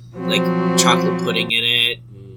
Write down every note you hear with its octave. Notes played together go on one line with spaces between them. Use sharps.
F3 F#3 C4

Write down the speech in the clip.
like chocolate pudding in it.